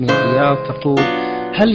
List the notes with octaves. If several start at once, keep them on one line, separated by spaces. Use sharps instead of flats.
C#3 E3 G#3 C5
F#3 B3 D4 F4